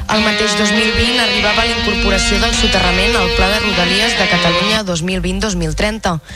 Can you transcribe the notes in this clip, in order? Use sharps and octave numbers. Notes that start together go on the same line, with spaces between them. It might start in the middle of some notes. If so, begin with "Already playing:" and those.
G#3
A#3
B3
A#3
G#3
A#3
B3
A#3
B3
B3
A#3
G#3
F3
F3